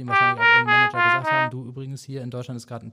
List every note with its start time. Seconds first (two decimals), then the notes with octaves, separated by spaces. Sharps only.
0.10 G4
0.40 A#4
0.67 G#4
0.96 F4
1.24 D#4